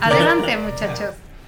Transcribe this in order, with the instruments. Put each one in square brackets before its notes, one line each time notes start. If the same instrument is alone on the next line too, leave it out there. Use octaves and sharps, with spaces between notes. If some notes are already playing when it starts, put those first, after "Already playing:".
[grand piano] A#4 D5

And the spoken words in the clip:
Adelante, muchachos.